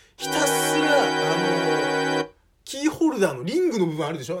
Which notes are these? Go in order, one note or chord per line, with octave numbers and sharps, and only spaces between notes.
D#3 C#4 F#4 B4 G5 G6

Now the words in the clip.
ひたすら、あのー、キーホルダーのリングの部分あるでしょ？